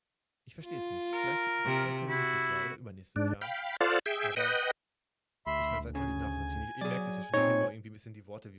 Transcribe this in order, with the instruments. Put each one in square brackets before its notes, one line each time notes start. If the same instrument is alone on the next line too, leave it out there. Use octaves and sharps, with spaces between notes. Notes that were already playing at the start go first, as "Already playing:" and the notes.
[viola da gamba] F4
[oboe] A#4
[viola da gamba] C3
[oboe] E4 [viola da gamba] F#4
[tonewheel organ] G#2 D4
F5 G5 B5
F4 A4 C5 D5 F5 F#5
G#4 E5 G5
B4 D#5 F#5 G5
[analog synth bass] D2 [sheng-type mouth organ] E5 B5 C6
[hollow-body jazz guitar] C#3 [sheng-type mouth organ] G#5
[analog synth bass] F#3 [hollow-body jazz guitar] G#4 D5
[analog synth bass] A#2 [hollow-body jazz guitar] C4 D#4 [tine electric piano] C#5